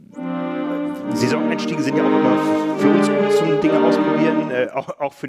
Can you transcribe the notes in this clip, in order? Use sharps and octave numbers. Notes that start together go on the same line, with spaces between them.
F3 C4 D4
D#3 G3 A#3 D4 D#4
D#3 G#3 C4 D#4
D3 G#3 D4 G4
G#4
D#3 G3 A#3 D4 D#4